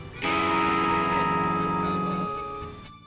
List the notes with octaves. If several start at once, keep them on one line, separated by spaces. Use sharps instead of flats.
F#2 E3 E4 G#4 A#5